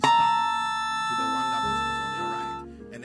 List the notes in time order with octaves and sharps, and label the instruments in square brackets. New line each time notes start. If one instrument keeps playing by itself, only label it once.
[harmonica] A5 E6 [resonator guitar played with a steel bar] A#5